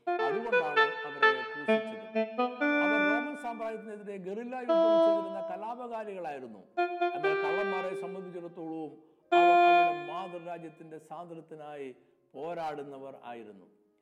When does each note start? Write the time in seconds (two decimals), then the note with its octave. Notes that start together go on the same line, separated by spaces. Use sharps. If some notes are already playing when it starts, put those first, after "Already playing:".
0.07 F4
0.19 A4
0.30 G4
0.52 B4
0.76 A4
1.22 A4
1.68 A3
2.15 A3
2.38 B3
2.61 D4
4.69 E4
6.78 F4
7.01 F4
7.24 G4
9.32 F4